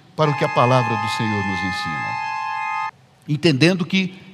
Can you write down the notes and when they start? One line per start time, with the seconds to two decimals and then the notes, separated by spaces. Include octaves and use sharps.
0.24 G#5 A5 C6 D#6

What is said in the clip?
para o que a palavra do Senhor nos ensina, entendendo que